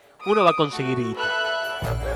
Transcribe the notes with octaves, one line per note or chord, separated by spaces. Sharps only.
D#6 D7
A3 F#4
A4 B4 E5 F#6